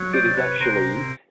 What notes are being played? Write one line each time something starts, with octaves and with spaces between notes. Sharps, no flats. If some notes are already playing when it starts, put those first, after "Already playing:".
Already playing: F#3
C5 D5
C3
B4 C#5
C3 A#4 C5
C3